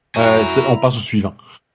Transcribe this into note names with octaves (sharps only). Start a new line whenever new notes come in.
E4 F#4 G#5 A#5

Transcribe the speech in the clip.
on passe au suivant.